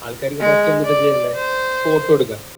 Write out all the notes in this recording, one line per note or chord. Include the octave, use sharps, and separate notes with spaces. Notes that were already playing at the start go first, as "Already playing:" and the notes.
G#3
D5
C5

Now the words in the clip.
ആൾക്കാർക്ക് ഫസ്റ്റ് എന്തിട്ട് ചെയ്യണ്ടേ? ഫോട്ടോ എടുക്കുക.